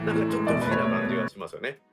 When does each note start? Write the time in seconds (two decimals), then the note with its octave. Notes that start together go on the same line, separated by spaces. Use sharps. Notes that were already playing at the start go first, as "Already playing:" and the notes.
Already playing: A2 E3
0.10 A2
0.28 G#3
0.47 B2 D5
0.62 A3 B4
0.71 C#5
0.84 A3
1.02 B2